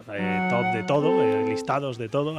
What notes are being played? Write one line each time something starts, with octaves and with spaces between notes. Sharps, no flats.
F#3 F#5
C4 A4